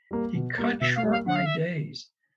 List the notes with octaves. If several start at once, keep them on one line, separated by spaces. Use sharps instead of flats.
G3 A#3
B2
G3 A#3
B2 E5
F5
G3
A#3 F5
D3 F#5
F5
E5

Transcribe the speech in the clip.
He cut short my days.